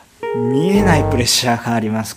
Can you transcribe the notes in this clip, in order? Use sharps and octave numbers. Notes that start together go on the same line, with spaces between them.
G#4 A#4
G1 D#3 A4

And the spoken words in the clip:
見えないプレッシャーがあります。